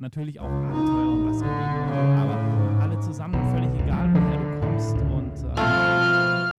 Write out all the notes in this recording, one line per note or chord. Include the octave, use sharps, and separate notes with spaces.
C#2
D#4
A1
D3
C#3
A2
G#2
B1
C#2
F3
D3
A2
C#2
B2 F3 A3 C4 F4 F6